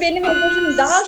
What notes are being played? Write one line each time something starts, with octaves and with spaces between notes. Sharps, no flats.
F4 F#6